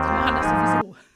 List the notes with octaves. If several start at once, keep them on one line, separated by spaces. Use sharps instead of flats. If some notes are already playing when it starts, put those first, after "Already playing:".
Already playing: D#2 D#3 C4
F4
G#2 F3 G#3 D#4 G#4